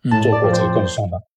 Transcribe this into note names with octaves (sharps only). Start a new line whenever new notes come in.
A2 A5
D5
F3 C4
C5
C5